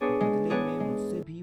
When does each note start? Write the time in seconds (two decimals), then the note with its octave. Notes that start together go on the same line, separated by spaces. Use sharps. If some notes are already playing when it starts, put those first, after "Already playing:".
Already playing: B3 D4 G#4 C#5
0.20 G#3
0.50 B3 D4 G#4 C#5
0.80 G#3